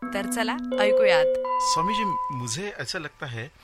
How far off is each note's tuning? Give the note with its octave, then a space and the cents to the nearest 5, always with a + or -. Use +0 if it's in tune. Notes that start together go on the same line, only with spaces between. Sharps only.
B3 +5
C5 -15
B5 +25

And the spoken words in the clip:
तर चला ऐकूयात. स्वामी जी मुझे ऐसा लगता है